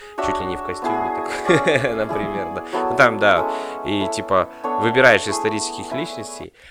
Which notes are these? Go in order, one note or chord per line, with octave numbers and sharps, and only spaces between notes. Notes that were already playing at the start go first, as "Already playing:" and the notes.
Already playing: G#4
D4 F#4 C#5 E5
B3 E4 G#4
C#4 G#4 D5
E4 G#4 D5
F#3 B3 E4 A4
G#3 C#4 E4 A4
E4 A4 E5
B3 D4 A4 C#5
A3 E4 G#4
E4 B4 E5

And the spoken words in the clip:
чуть ли не в костюме такой, например, да. Ну, там, да, и типа выбираешь исторических личностей,